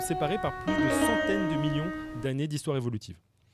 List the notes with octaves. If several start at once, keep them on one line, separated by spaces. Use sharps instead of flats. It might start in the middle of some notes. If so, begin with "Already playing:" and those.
Already playing: F#4
D#4
D#4
C#4
D#4